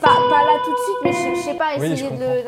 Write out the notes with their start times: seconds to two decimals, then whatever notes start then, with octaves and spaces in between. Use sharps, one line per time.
0.06 B4
1.05 F4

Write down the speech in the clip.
pas, pas là tout de suite, mais je, je sais pas, Oui, essayer je de